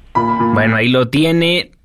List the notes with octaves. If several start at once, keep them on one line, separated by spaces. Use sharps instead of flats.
A#2 B5
A#2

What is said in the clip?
Bueno, ahí lo tiene.